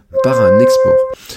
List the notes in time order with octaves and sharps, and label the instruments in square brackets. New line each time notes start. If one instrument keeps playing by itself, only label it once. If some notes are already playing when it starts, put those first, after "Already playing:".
[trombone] C5